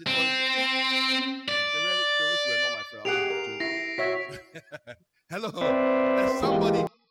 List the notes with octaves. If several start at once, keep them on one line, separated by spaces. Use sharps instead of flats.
C4
D5
G4 G#4 F#5 C7 D7 F7
A#4
E4 A#6 C7
F#4 C#5 E5 B6
C4 B4 C5 D5 E5
E3 G#3 A#3 F4 G4